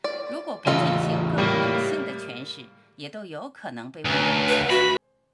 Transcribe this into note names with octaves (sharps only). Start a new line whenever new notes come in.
D5
E2 C#3 F4 A4 D#5
A2 G3 A#3
D2 C#4 A#4 B4
F4 A4 B4 E5
F#4 B4 B5